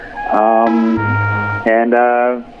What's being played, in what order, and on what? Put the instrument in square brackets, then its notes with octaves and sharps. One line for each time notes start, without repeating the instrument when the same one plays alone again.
[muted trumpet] G#5
[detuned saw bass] E4
[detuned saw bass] G#2 [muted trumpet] A#4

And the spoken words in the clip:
um, and uh,